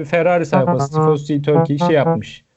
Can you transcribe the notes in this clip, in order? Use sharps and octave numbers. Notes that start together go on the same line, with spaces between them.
F#3
F3
C#3
D#3
E3
F3
E3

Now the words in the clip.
bir Ferrari sayfası Tifosi Turkey şey yapmış.